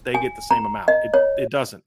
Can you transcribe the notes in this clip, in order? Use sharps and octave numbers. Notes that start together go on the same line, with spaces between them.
G#5
A#5
D#5
C#5